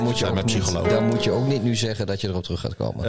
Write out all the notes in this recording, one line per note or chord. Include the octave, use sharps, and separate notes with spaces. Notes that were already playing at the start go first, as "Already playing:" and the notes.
Already playing: F#3 A3 A4
B2
F#3
F#3 G#3 G#4
B2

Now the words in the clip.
Dan moet je ook niet, dan moet je ook niet nu zeggen dat je erop terug gaat komen.